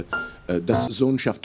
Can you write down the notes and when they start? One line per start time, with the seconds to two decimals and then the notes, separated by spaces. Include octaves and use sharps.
0.13 F6
0.73 B1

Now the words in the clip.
äh das Sohnschaft